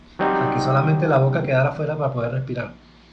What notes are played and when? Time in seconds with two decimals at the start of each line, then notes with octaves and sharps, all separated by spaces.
0.19 F#3 G3 C4 D#4